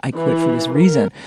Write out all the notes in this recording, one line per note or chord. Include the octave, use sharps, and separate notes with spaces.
E3
A#4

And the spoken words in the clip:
I quit for this reason.